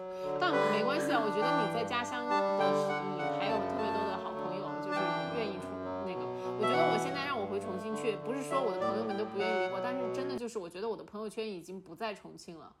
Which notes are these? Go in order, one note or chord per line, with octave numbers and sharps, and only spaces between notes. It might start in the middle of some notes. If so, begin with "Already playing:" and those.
Already playing: F#3
D3
G3 B4
D3
D4
E3 G5
G2
D4
G3 A5
D3 G5
D3 F#5
C#3 F#5
G5
F#2 A5
A3 A5
F#3
D3
D4
A5
E3 G5
F#2
F#2
F#3
B2
B2
E5
E3 F#5
G2
G2
A3
D3
D3
F#3 E5
A2 D5
A2 G5
F#3 F#5
B2
B2